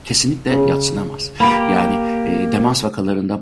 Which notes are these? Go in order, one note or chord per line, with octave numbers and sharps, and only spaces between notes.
C#3
A#3 G4 B5